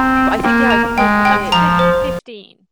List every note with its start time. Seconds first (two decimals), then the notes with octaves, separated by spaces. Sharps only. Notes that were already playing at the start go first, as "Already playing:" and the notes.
Already playing: C4 A#5
0.17 G5
0.44 A#3 G5
0.70 A#5
0.98 G#3 G5
1.25 G5
1.52 F3 A#5
1.79 C5